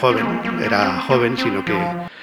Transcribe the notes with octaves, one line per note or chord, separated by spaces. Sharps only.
C4
A#3
G#3
A#3
A#3
C4
A#3
C4
F3